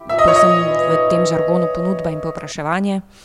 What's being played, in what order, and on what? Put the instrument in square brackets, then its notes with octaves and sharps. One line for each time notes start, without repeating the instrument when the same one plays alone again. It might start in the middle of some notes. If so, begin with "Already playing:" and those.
Already playing: [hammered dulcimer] E4 G4
[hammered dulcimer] A#2 [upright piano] E5
[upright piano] D#5
[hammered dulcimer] A#2 [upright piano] C#5
[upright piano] D#5
[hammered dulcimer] A#2
E3
D#4
E3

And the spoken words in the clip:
povsem v tem žargonu ponudba in povpraševanje,